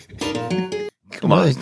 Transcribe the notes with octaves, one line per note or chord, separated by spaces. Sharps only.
D4 D#4 A#4 B4
A#2
F#3
G#4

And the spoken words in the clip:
Come on.